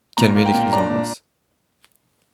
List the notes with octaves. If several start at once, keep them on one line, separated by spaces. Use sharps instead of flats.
A#2 A#5
A#3
G5
A#2
D4 A#5
A#2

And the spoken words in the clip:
calmer les crises d'angoisse.